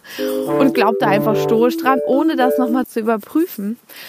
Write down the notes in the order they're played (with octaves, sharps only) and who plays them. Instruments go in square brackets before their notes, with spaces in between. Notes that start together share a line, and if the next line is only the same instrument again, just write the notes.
[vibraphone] C4 D#4 G#4 C5
[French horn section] D3 [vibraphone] E4
[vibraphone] G4 B4
[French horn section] D3 [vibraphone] E4
[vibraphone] G4 B4
E4
A4 D5
E4
A4 D5
D#4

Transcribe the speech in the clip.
und glaube da einfach stoisch dran, ohne das nochmal zu überprüfen.